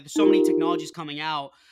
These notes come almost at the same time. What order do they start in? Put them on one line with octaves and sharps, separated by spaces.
D#4 A#4 G4 F4